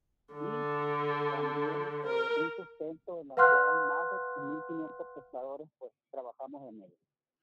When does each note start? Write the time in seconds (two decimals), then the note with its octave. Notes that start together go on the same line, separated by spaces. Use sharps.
0.35 D3
2.07 A#4
3.37 B4 F5 F#5 C6 F6 F#6